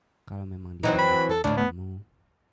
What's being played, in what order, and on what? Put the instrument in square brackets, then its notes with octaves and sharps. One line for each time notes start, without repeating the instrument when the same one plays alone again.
[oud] E3 F#3 C4 [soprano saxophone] D#4
[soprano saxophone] B5
A4
[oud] D2 A2 [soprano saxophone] D4
[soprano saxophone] B3